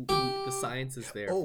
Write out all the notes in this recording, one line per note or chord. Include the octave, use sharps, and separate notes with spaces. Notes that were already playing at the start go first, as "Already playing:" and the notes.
G4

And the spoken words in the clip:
we the science is there Oh.